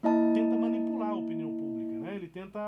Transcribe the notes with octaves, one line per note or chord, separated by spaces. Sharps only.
A#3 E4 D#5 A5